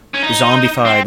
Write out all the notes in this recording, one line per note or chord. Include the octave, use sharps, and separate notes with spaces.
C#4
D#4
C4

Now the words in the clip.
zombified